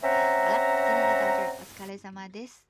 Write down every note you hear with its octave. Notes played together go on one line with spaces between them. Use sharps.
C4 C#4 E5 F#5 A#5